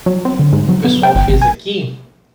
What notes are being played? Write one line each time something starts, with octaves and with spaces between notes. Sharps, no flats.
F#3
C4
D3
G#2
F#3
B3
G5
G1
G#1
G#5